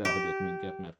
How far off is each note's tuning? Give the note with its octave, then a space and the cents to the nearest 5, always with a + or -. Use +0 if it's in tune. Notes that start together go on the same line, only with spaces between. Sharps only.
G4 -20